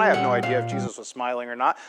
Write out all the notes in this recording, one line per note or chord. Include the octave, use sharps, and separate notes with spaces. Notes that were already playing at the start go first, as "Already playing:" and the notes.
Already playing: G3
A#2 F#5
A#2 F5
G3